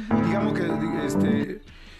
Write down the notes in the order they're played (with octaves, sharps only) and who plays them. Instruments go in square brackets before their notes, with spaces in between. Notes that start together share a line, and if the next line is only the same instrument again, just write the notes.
[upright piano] D2 [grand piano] A2
[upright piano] D3 G3
D2
D3 G3
[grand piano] G2
A2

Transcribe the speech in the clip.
digamos que este